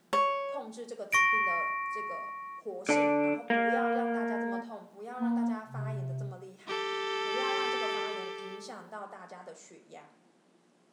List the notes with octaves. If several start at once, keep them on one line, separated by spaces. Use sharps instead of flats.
C#5
C#6 A#6 D7
D3 D4
A#3
A#3
C3
G4 A4